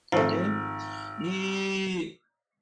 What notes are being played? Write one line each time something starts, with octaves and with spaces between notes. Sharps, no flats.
G#1 F3 A3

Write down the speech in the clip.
Ok? E